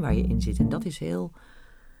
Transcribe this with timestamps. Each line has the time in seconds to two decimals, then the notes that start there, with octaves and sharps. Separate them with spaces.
0.09 B1 E3 F#3
0.60 D3 A3 A#3 D4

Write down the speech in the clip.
waar je in zit. En dat is heel